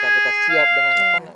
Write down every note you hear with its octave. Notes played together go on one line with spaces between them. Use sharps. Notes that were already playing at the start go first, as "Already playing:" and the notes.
Already playing: G#4
F5